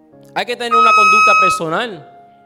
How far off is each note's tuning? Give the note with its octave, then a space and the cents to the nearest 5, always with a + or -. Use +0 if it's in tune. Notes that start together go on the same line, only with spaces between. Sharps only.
D#6 +45